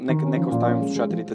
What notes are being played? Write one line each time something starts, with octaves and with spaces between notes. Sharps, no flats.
D#3
C#4
F3
A#2
C#4
G#3
G#3
F3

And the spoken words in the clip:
нека, нека оставим слушателите